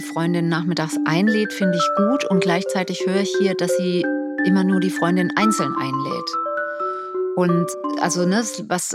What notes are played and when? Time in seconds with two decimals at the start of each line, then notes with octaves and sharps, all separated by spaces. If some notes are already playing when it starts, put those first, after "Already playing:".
Already playing: D4 B6
0.25 D4
0.58 D4
0.92 D4
1.27 B4 A6
1.45 G6
1.62 D5 F#6
1.80 E6
1.97 D5 D6
2.31 G4
2.66 C5
3.00 F#4
3.34 F#4 G6
3.69 C5
4.03 D4 G6
4.38 D4 A6
4.72 D4 G6
4.96 A6
5.08 D4
5.19 A6
5.42 E4 E6
5.59 D6
5.76 E4 C6
5.93 C6
6.11 B4 D6
6.33 E6
6.46 D5
6.57 F#6
6.80 F#4 E6
7.14 F#4
7.49 D5 D6
7.84 D4 C6
8.18 C5